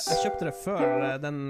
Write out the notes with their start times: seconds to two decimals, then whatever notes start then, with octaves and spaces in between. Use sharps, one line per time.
0.07 G4 B4 F5
0.79 D4 G4 B4 E5